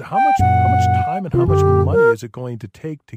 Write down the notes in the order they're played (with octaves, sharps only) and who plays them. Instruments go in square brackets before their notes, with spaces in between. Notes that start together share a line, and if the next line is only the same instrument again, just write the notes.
[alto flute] G5
[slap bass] F#2 A#2 [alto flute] F#5
[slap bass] C3 [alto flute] F4
[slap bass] F#2 D3 [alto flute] G4
[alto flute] A#4